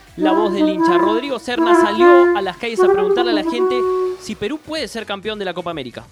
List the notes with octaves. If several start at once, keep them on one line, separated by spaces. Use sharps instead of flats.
D#4
E4
F4
D#4
E4
F4
E4
E4
F4
E4
F4
F#4
G4
G#4
G4
F4
D#4
E4
F#4